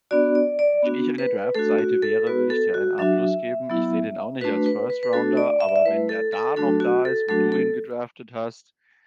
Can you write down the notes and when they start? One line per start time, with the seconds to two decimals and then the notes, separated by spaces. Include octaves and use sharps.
0.11 B3 D4 F#4 D5
0.35 D5
0.59 D5
0.83 B3 D4 F#4
1.18 B4
1.55 A3 D4 F#4 A4
1.79 F#4
2.02 A4
2.27 B3 F#4 B4
2.50 A4
2.74 F#4
2.98 F#3 D4 F#4 E5
3.70 F#3 B3 E4
4.41 A3 D4 F#4 B4
4.66 B4
4.90 B4
5.03 B4
5.13 A3 D4 F#4 A4
5.37 D5
5.61 E5
5.69 D5
5.76 E5
5.85 A3 E4 B4
6.09 A4
6.32 A4
6.56 F#3 A3 D4 F#4 A4
6.80 F#4
7.05 A4
7.28 F#3 A3 D4 F#4 A4
7.52 A4